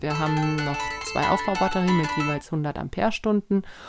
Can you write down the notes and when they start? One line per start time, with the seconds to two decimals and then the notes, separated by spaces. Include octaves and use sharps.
0.10 A4
0.15 B5
0.26 D4
0.37 G5
0.42 A4
0.58 D4 F#5
0.74 A4
0.80 B5
0.90 A4
1.01 C6
1.06 A4
1.22 D4 B5
1.39 D4
1.55 A4 F#5
1.71 A4
1.87 D4 B5
2.03 D4 A5
2.09 B5
2.20 A4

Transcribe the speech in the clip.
wir haben noch zwei Aufbaubatterien mit jeweils 100 Ampere-Stunden